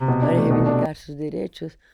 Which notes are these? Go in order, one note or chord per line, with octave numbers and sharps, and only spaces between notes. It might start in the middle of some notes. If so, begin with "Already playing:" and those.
Already playing: C3
B2
D4
A3
B2
D4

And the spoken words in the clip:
para reivindicar sus derechos